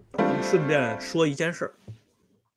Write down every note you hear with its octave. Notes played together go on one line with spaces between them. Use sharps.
G3 A3 C4 D4 F4